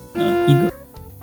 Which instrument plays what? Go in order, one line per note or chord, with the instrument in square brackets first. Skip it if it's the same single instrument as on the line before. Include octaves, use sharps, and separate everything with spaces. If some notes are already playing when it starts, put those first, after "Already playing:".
[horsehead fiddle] F4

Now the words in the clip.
э, игр.